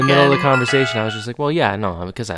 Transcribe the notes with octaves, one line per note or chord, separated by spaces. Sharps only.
D6 G#6
B4 C5
F6 E7
G#4 E5 F#5
F#5